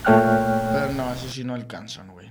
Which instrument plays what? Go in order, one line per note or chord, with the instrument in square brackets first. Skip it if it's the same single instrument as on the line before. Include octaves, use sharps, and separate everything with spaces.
[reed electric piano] A#2 A3 C#5 G5 F6 F#6